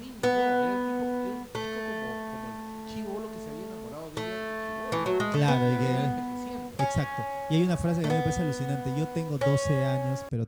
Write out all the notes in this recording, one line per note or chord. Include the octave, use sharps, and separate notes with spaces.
B3
A3
A3
E3
F#3
G#3
A3
B3
C#4
A3
B3
C#4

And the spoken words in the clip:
niño, no, era el tipo, era un chico como, como el chivolo que se había enamorado de ella de chivolo. claro, y que, envejeciendo. exacto. Y hay una frase que a mí me parece alucinante. Yo tengo 12 años, pero